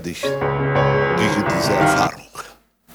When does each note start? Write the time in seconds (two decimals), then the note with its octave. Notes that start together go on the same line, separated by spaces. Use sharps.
0.23 C#3 C#5
0.41 C#2
0.59 C#3
0.75 C#2 C#5
0.93 C#3
1.10 F3
1.29 D#3
1.46 C2
1.64 C3
1.80 D#3 F5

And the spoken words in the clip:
dich gegen diese Erfahrung.